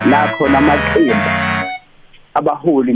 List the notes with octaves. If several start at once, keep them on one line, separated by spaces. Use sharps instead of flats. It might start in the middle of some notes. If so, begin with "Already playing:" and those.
Already playing: A2 F#3 A3
E5
D#2 C#3 E3 G#3
D#5
F#2 D#3 F#3 A3 F5
F#5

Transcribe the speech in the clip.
La khona amaqembu abaholi